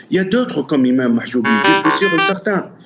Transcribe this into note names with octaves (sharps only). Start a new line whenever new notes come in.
C#3
G3
C#2
F4
G4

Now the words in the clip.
Il y a d'autres comme Imam Mahjoubi, je suis sûr et certain.